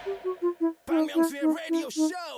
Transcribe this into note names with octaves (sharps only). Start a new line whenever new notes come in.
G4
F#4
F4
E4
E4
D#4
E4
D#4
E4
D#4